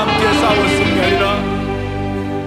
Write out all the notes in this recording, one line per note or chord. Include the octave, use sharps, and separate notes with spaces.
G#4
E4
D4
C4
D4
E4
F4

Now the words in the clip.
함께 승리하리라.